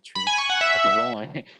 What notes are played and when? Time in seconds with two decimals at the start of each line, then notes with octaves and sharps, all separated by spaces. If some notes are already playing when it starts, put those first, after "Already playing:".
0.15 B5
0.27 G#5
0.38 C#6
0.50 F#5
0.61 E5